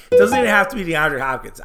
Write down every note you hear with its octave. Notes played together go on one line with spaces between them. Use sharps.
B4
C5
G#5
C#5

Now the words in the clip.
doesn't even have to be DeAndre Hopkins.